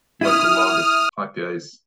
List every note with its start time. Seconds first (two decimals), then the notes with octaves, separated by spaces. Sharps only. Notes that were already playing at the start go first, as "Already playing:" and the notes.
0.21 E4 D#6 F6